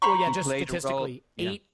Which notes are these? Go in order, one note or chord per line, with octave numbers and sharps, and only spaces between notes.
C5 A#5 B5 C#6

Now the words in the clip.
Well, yeah, he just statistically, yeah. eight.